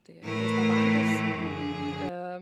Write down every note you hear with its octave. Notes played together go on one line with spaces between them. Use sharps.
A2 E3 A3 A#4
F#2 D3 F3 G#4